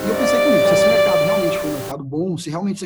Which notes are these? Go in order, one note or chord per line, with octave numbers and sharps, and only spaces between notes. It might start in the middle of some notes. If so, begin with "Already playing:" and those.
Already playing: G2 D3 G3 C4 D#4
D5
A1 G2 F#3